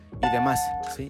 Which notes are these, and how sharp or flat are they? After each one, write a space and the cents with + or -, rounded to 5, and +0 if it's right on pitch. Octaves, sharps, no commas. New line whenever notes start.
F#5 -25 A5 +0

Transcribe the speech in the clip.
y demás. ¿sí?